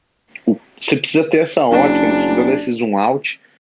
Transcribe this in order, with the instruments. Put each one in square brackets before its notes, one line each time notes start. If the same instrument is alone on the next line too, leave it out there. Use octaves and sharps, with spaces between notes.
[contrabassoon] F#1 [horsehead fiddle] D4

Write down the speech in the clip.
você precisa ter essa ótica, né? você precisa dar esse zoom out